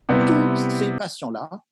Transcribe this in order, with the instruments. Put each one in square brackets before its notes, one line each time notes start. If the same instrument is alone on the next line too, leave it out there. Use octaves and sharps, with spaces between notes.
[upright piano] C3 G3 C4 E4 [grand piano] B3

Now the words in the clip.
tous ces patients-là